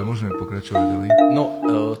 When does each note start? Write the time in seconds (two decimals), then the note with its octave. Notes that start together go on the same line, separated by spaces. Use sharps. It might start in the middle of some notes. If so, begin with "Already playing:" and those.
Already playing: E4 A#4
0.30 E4 A#4
0.74 D4 F4 A#4 F5
1.10 E5
1.18 D4 F4 A#4 F5
1.63 D4 F4 A#4